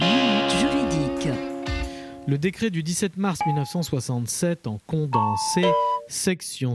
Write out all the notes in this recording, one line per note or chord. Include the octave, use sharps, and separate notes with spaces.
C#4 F4
G#5
A5 A#5 C#6
A#4 D5 B5 G7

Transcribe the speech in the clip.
minute juridique. Le décret du 17 mars 1967 en condensé, section